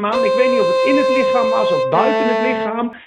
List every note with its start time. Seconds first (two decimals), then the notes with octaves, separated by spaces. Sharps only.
0.12 C5
1.94 A3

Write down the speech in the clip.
man, ik weet niet of het in het lichaam was of buiten het lichaam,